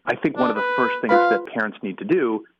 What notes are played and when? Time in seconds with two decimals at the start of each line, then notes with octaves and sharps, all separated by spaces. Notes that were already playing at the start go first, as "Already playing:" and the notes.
0.37 D4
0.56 B4
1.09 F4 B4 F5 B5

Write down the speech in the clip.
I think one of the first things that parents need to do